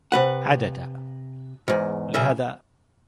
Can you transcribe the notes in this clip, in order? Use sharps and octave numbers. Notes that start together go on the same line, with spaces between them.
C3 B4 F#5
E2 G#2
B1 C#3 E5